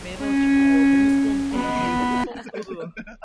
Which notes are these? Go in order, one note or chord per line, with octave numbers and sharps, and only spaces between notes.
C#4
B3